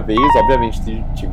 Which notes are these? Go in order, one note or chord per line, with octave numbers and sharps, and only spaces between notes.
C#6
B5
A#5